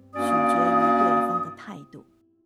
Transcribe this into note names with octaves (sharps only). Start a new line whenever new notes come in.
G2 A#3 C#4 F#4 D5 D#6